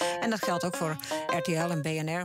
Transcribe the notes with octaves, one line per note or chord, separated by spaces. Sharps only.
F3
C5
C#4
D#3
C5
C#5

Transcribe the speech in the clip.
En dat geldt ook voor RTL en BNR.